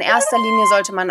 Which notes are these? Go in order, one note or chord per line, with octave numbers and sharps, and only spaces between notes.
C#5
A5
C#5
D#5
C6